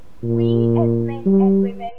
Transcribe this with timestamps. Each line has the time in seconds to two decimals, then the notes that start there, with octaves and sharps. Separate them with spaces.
0.23 A#2
1.26 G3